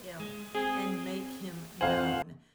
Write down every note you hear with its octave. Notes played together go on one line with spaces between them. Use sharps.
G#3
C4 G#4
F2 C5 F5 F#5 G#5